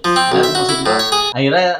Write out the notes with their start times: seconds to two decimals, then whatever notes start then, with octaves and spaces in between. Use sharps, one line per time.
0.04 F3
0.16 C4
0.32 B1
0.43 E5
0.55 F#4
0.69 E4
0.86 A2
0.99 C#5
1.12 G#4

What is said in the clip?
iya. Dan maksud gua akhirnya